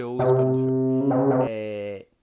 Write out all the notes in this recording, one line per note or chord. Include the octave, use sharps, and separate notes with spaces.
C3
C#3
C3
C#3
C3